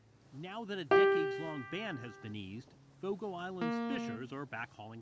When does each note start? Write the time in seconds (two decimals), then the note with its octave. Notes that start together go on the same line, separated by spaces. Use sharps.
0.91 G4
3.61 A#3